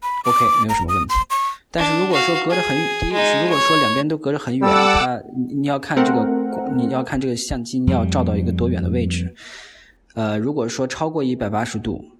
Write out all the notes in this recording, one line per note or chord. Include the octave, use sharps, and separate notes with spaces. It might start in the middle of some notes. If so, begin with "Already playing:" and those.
B5
D6
A#5
D#6
C6
C#6
D4
F#4 F5
G#4
G#3 D#4
C#5
G3 A4 F#5 D6 E6
A3 C4 A#4 F#5
F2 G3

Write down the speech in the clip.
，OK，没有什么问题。但是如果说隔着很第一是如果说两边都隔着很远，它你要看这个你要看这个相机你要照到一个多远的位置，呃，如果说超过一百八十度，